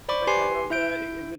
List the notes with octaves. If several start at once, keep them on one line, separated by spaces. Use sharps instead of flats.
C5 D5 B5 C#6 D6
G4 B4 G#5 C6 C7
E4 E5 G6 D7